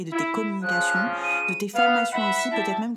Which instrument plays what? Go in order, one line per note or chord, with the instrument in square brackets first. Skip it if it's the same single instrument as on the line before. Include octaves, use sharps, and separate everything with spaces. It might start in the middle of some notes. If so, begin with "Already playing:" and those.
[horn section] E4
[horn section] C#3 F3 [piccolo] F#6
[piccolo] D#7
[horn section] B3 [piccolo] F5
[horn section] E3 F#5 B5 [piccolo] E5
[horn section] G3 E4 A5